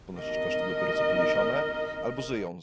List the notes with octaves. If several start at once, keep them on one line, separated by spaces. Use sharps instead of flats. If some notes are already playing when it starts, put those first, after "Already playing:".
A#4 D#5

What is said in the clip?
ponosić koszty dopiero co poniesione, albo żyją